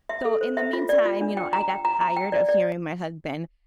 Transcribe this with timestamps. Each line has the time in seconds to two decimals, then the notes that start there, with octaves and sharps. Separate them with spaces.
0.09 E5
0.25 A4
0.41 C5
0.57 E5
0.73 F4
0.89 D5
1.05 F4
1.21 D4
1.37 G5
1.53 A#5
1.69 G5
1.85 A#5
2.01 A#5
2.16 G5
2.32 D5
2.49 D5